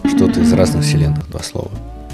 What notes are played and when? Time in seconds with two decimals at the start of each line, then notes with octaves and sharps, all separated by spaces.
0.05 C#4
0.17 A#3
0.29 A3
0.41 A#3
0.53 D3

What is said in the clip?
что-то из разных вселенных, два слова.